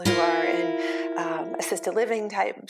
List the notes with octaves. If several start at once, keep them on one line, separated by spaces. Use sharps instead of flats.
E4 F4 A#4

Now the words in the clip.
who are in um, assisted living type